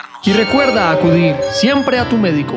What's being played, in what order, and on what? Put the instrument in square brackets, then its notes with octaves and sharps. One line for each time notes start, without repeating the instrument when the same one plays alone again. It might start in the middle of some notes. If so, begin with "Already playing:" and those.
[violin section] D#4 G4 C5 [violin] F6 C#7
[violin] C#5
[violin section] G#6